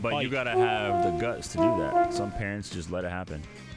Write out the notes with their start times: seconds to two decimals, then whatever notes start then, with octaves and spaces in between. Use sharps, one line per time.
0.53 F#4
0.88 F4
1.57 E4
1.92 F4